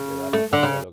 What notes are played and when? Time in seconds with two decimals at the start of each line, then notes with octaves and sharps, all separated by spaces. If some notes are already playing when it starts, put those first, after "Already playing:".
Already playing: C#3
0.33 A3
0.53 D3
0.63 C#3